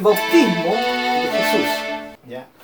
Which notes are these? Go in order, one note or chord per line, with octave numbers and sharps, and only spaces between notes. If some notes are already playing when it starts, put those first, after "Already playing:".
A3 E4 A4 A5
B3 F#4 A4 F#5
A3 D4 A4 E5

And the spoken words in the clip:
bautismo de Jesús, ¿ya?